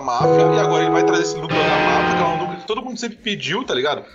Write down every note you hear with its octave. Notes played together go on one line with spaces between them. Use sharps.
D#3 E4 F4 G#4 B4 F#5
D2 F3 D#4 G#4 G5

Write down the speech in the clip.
máfia, e agora ele vai trazer esse núcleo da máfia, que é um núcleo que todo mundo sempre pediu, tá ligado?